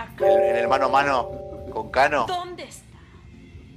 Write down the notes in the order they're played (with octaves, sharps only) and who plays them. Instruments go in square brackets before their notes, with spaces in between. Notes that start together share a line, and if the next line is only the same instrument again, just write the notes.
[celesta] F#4 G#4 C#5 D5 G5